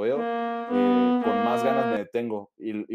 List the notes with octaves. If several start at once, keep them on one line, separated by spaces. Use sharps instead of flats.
A#3
B3
A#3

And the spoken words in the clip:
veo, eh, con más ganas me detengo y,